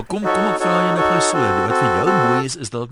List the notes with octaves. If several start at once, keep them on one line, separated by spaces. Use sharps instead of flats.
D#4 F#4 A4 C#5
D#4 F#4 A4 C#5
D#4 F#4 A4 C#5
C4 F#4 A4
C4 F#4 A4
C4 F#4 A4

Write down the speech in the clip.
Kom kom ek vra jou nou gou so, wat vir jou mooi is is dalk